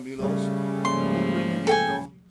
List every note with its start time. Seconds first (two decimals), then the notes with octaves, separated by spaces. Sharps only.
0.18 C#3 G3 A3
0.85 G#2 F3 A#3 C6
1.67 A4 G5 G#5